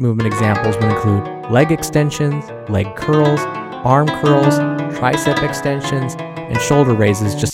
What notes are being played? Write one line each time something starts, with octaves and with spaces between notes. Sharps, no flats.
A#3 F4
F#4
F3
G4
A#2 G#4
A#4
A#3
G4
B3 F#4
D#3
F#3
B3
F#3 G4
D#3
B3
B3
A3
A#2
A#2
A3
A2 F4
D#4
F3
E4
F3 F#4
A3
C4
C4
C4 E4
D3 D#4
E3 D4
G#3
E3
E3
C#3 E4
E4
B3
E4
C#3
C#3
E3 F4
E3
E3
E3
A#2 B4
B3
B3
F#3
D3